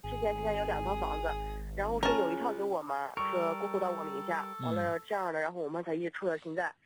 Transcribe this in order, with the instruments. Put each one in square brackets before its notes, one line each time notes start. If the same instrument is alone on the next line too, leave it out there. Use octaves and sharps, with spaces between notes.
[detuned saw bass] G#1 [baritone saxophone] G#4
[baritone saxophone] C#2 [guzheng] C#4 [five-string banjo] A#4 A5
[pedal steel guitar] G3 A#4 [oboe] A4 [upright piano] C#6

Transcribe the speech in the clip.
之前他家有两套房子，然后说有一套给我们，说过户到我名下，完了这样的，然后我们才一直处到现在。